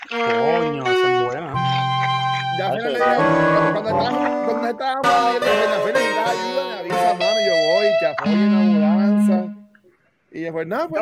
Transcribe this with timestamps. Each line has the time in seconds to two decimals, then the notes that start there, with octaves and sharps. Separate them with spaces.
0.12 A#3
0.86 F#4
1.54 C3 F3 G5 C6
3.00 G4 B4 D#5
3.18 D#3 E3 D4 B4 C#5
3.87 G2 C#3 F3
4.11 B3 D4
5.03 F#3 A#3
5.42 G#3 C4 D5
5.95 D#4 A#4 C5
6.26 F#3
6.90 F3 A4
7.21 E5
8.26 G#3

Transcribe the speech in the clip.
Coño, esa es buena. Ya Fernan le dije, cuando, cuando estábamos, cuando estábamos jugando, yo le dije a Fernan, Fernan, si necesitas ayuda, me avisa, mano, y yo voy, te apoyo en la mudanza. Y yo, pues nada, pues.